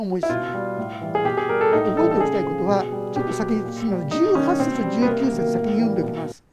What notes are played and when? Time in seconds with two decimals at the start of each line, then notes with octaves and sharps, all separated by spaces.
0.23 E4
0.29 B2 F4
0.54 G3
0.77 A2
1.01 E3 G3
1.15 G#4
1.25 B2 G4
1.37 G#4
1.49 G3 A#4
1.61 A4
1.73 A2 D#4
1.97 E3 G3 A4
2.11 A4
2.20 C#3 G#4
2.44 F3
2.69 B2
2.92 G3
3.16 B2 G4
3.40 F#3
3.64 A#2
3.87 G3
4.11 C3 D#4
4.35 D#3 G3 C#4
4.59 B2 C4
4.83 G3
5.02 B3
5.06 C3 A#3
5.23 A#3
5.31 D#3 F#3
5.39 A#3
5.55 A2
5.78 E3 G3
6.02 B2